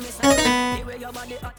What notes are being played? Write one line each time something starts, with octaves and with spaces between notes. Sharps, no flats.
C#4
D#5
D#4
B3